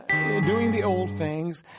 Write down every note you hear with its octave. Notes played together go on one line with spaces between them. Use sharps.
D#3 G4 B6
G2 G#4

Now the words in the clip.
doing the old things,